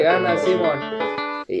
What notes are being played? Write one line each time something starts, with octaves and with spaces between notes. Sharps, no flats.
F#4 A4 C#5
D4 C#5
D5
A3 A4 C#5
D4
A3
A4
D4 G#4 B4
D4